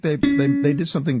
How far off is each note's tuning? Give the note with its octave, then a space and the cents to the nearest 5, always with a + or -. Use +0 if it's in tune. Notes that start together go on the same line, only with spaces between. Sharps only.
C#4 +25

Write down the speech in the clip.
they, they, they did something